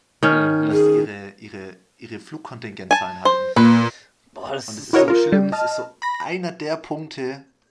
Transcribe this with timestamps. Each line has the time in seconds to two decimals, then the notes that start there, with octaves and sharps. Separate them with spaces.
0.23 D#3 C#4
0.72 G#4
2.91 G#5 A5
3.25 C5
3.56 A#2 B4
4.93 E4 F#4 A#4 C#5 D#5
5.08 F4 A#4
5.32 G3
5.52 D#5 A5 F6
6.02 B5 A#6